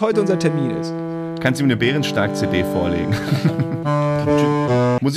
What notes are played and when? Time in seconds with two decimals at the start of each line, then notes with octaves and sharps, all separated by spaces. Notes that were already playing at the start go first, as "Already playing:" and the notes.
0.12 E3
1.77 D3 G3
3.43 E3
3.84 D3
4.25 D3
4.67 B2